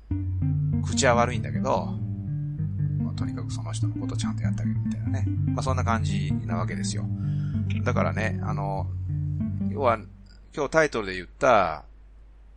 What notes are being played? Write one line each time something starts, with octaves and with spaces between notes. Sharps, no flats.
F#2 D4
D3 C4
F#2 A#3
A#3
D3
A3
A2 A3
G3
A2
F#3
G2
D3
G2 D#3
D3
D3
A#3
A2 C4
A2
A2 D4
D4
C4
A2
A3
A2 G3
A3
A2
A3
G2 C4
D4
D3
C4
F#2
A3
D3
G3
A2 A#3
A3
A2
G3
G2
D3
G2 A3
G3
A3
D3
G3
G2 F#3
D3
F#2
D3
G2 A3
G3